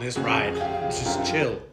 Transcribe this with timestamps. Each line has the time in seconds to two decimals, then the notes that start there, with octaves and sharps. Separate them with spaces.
0.16 F2 C#3 F3 F#4 G#4
0.55 G#4
0.61 F4 G4
1.05 F#2 D3 F3 F4 G4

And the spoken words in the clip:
this ride. Just chill.